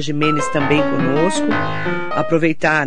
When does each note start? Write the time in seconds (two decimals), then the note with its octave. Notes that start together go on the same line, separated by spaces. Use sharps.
0.23 E6
0.39 C5
0.60 G#1
0.78 C#4
0.99 E3
1.16 D#4
1.35 D4
1.51 G#1
1.85 F3
2.11 D#5